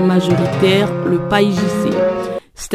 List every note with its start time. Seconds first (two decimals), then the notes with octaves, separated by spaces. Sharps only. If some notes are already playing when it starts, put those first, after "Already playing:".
Already playing: D#3 F#3
0.30 C3
0.38 C#3
0.45 D#3
0.52 C#3 F3
1.57 F3 G#3
1.92 F#3 A#3